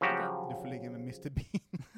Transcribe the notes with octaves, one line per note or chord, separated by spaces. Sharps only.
C#3 F3 F#3 F#4 G4